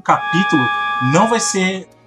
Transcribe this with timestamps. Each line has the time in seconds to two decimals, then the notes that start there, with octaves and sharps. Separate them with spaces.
0.16 G#5 D6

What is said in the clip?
capítulo não vai ser